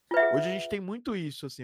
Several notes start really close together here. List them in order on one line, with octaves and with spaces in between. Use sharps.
F4 B4 E5 F#5 G#4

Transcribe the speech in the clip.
Hoje a gente tem muito isso, assim.